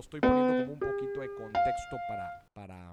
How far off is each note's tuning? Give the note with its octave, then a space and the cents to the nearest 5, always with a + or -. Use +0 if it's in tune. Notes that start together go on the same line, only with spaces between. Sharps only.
B3 +45
G4 +40
F5 +0